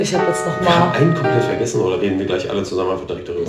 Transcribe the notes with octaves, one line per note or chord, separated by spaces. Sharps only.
G4
F#4 A4 D#5
D#4 G4 A#4